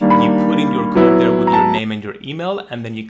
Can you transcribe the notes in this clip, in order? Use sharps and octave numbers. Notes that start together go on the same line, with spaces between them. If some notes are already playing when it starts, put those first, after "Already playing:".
Already playing: D#3 G3 A#3 D4
B5
F#3 B3 E4
A#5
A5